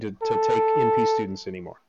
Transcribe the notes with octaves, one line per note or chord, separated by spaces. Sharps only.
A4